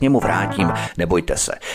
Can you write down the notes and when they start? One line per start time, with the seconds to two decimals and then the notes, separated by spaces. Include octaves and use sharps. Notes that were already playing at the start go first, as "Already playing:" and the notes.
0.22 A2 E3 G4
0.31 F#4
0.41 D4
0.50 C#4
0.59 A2 E3 B3
0.69 A3